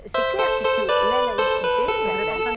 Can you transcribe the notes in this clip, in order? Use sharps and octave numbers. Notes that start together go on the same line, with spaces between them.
C5 E5
A4 C5
A4 C5
B4 D5
A4 C5
B4
A4